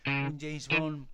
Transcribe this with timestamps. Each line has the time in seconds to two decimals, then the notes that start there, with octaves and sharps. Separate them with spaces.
0.07 C#3
0.72 E3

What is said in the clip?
un James Bond